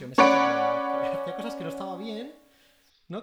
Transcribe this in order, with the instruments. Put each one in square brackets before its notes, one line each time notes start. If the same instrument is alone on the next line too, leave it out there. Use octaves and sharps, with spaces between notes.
[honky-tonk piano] C#4 C#5 D5 F#5 B5 D7